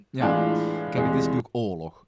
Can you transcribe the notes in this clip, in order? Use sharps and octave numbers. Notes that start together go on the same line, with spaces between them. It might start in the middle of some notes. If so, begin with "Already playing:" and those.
A2 E3 G#3 D4 F4
E2 C3 G#3